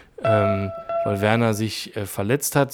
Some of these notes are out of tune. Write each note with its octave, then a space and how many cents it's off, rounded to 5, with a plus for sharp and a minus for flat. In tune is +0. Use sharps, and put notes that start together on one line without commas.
E5 +15
E5 +40